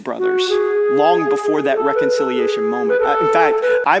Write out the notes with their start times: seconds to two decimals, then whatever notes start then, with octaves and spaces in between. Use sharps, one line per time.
0.18 F#4
0.50 G#4
1.75 A4
1.95 B4
2.17 A4
2.37 G#4
2.89 B4
3.00 A4
3.62 B4